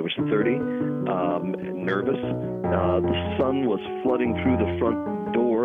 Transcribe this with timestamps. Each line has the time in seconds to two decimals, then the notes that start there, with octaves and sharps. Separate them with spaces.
0.20 D3
0.41 B3
0.60 B3
0.80 D3
1.01 F#3
1.22 D4
1.42 F#3
1.62 F#3
1.82 B2
2.02 B3
2.23 B1
2.43 F#3
2.64 F2
2.84 F3
3.04 F2
3.24 G#3
3.45 F#4
3.65 G#3
3.85 F#4
4.05 D#4
4.25 F2
4.46 F2
4.66 F3
4.87 D4
5.06 G#3
5.26 G#3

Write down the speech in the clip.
was 30, um, nervous. Uh, the sun was flooding through the front door